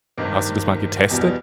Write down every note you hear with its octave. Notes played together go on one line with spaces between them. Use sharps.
G#1 G2 D#3 A#3
E2 B2 G3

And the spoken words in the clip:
Hast du das mal getestet?